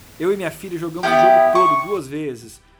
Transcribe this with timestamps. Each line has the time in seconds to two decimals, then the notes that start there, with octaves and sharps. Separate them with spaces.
1.03 B3 C#4 E4 G4
1.55 C#6